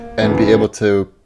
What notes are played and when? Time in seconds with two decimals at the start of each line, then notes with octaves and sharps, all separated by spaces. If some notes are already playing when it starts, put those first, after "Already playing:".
Already playing: A#3
0.21 D2 C#3 E3 B3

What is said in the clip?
and be able to